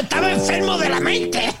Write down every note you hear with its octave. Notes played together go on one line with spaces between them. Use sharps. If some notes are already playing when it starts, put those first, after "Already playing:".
G2
F2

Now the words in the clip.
Estaba enfermo de la mente.